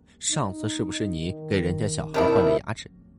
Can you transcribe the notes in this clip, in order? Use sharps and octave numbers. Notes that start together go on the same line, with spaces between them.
D#4
D#3
C3 D#3 D4 E4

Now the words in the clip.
上次是不是你给人家小孩换的牙齿？